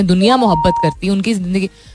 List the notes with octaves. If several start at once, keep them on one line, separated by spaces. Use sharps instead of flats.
D5
C6
G5
A#5